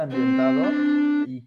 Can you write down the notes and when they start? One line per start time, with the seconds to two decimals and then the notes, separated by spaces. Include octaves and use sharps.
0.10 C4
0.64 D4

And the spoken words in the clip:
ambientado y